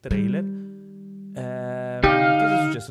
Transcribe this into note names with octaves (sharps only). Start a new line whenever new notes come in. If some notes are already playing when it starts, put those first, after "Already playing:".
D#3 G3
D3 D#4 G4 F5